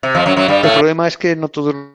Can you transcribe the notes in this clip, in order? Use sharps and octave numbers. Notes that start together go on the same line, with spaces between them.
C3
F2 F3
F#2 F#3
F#2 F#3
G2 G3
A2 A3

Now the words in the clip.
El problema es que no todos